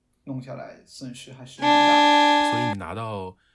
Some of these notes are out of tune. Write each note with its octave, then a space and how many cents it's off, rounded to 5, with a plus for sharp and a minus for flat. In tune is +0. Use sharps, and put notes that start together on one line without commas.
D4 +0 G#5 +0